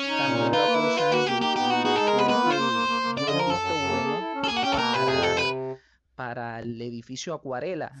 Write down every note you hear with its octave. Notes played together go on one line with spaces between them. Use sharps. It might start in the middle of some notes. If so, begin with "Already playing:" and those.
Already playing: C#4
D#4
A#2
D#4
F4 B4
A#3
E4
B4
F4 B4
A#3 F#4
A#3 G4
D#4 G4
B3 G4
D#4 F#4
F#4 G#4
G#3 A4
A#4
B3 B4
A#3 B4
F4
C5
A#3
A#3
A#3
A#3
D3 D5
F3 D#5
A#4
F#2 A4
F#2
F#2
A#3
G#4
E4
C#4
A4
A#3 G#4
F#4
C#4 G4
A4
A#3 A#4
C3 B4
F2 G#4
C3 A4
C3 B4